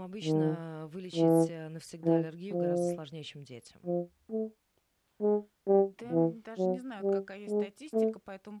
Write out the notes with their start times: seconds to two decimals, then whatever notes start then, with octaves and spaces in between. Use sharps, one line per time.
0.24 D#3
1.15 E3
2.05 E3
2.51 F3
3.86 F3
4.31 A3
5.22 G#3
5.67 G3
6.12 E3
6.58 F#3
7.02 G3
7.48 G#3
7.94 A3